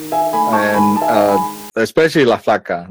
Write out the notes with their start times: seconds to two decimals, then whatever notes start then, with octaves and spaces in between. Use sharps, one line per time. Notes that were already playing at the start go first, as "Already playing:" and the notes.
Already playing: D#3
0.12 E5 G#5
0.33 A3 G#5 B5
0.53 A5 C#6
0.74 D#3 G#5 B5
0.96 A5
1.01 E5 G#5
1.15 G#3
1.28 G#5 B5